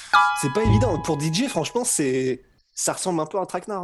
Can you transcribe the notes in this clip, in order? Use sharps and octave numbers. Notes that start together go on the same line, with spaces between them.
G#5 B5 D6 F6
A1 F#2 A2
D#7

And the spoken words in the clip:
C'est pas évident pour DJ, franchement, c'est ça ressemble un peu à un traquenard.